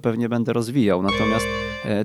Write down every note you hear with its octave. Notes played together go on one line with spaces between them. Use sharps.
B1 G#2 G#3 A#4 C5 D5 C#6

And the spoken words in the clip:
pewnie będę rozwijał. Natomiast e,